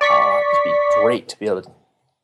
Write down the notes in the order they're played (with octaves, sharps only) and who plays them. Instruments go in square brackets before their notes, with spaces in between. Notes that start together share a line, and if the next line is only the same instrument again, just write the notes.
[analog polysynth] D5 C#6 B6